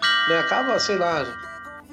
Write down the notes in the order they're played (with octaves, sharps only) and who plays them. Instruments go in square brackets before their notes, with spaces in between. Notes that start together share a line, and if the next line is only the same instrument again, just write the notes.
[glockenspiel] D6 F6 G6 A#6 B6 F#7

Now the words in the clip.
né? Acaba sei lá